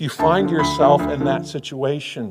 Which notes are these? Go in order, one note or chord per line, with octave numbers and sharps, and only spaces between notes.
D2 A5
D3 F3
D2 B5
D3 F3
D2
D3 F3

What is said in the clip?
you find yourself in that situation,